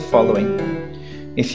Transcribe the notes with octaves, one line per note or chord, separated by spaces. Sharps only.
G3
G3
E3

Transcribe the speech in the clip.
following if